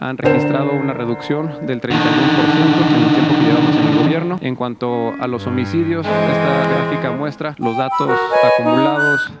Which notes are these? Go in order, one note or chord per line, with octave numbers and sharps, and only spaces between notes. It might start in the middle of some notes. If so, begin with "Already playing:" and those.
D3 D4 A#4 C5 E7
D3 D#3
C#4
G2
E3 G#3 C4
G5
B5 E6
F#4 A#4
B4 C#5 D#5 G#5
D#4
F#6 G6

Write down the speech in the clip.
han registrado una reducción del 31% en el tiempo que llevamos en el gobierno. En cuanto a los homicidios, esta gráfica muestra los datos acumulados